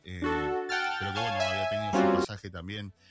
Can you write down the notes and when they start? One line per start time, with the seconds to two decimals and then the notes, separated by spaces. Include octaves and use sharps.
0.22 D4 F#4 A4
0.69 F#5 G5 A5 F6 A6
1.15 C#5 F5 G#5 A5 G#6
1.40 E5 G#5
1.93 G3 A#3 C4 C#4 F4 F#4